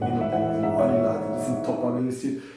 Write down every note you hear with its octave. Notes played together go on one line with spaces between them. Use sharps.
G#1 F#5
E5
E3 F#5
G#2 E5
C#5